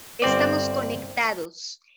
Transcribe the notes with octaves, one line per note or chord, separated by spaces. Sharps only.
G1 C4 D5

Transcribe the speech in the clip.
estamos conectados